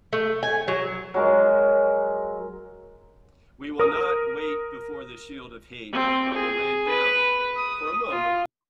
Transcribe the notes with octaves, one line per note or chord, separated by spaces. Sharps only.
A3
G#5
F#3
F#3 G#3 A#4
A#4 D#6
C4
G#4
B4
D#6
F4